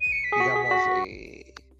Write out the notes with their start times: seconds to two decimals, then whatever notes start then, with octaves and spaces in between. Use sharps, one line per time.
0.01 D#7
0.12 C#7
0.24 B6
0.32 G#4
0.40 F#4
0.56 G#4
0.71 F#4